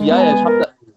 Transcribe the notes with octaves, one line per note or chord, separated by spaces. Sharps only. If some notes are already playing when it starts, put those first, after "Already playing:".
Already playing: G#3
B3
A#5
G#5
B3
A#4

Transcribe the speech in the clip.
ja, ja, ich habe